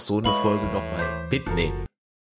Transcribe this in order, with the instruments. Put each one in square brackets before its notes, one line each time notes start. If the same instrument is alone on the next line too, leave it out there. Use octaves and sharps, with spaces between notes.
[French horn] A2 [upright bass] G#3 [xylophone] B4 B5 C#6 [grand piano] D#5 F5
[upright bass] D#2 E3
[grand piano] C5 D6 B6 [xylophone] G6
[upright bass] F#1 [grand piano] F3 A4 A#4 [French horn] F#4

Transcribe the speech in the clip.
so eine Folge noch mal mitnehme.